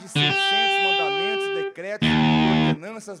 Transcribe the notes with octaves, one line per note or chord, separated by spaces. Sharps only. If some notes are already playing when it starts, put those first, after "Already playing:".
D3
G4
D#2